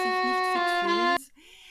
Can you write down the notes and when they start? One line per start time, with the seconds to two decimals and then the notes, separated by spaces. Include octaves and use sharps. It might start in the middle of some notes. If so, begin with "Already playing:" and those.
Already playing: F#4
0.55 F4
0.87 F4